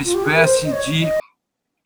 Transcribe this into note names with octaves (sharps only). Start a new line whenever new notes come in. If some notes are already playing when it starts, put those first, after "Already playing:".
F4
G4
G#4
A#4
C5
D#5
C#5
D#5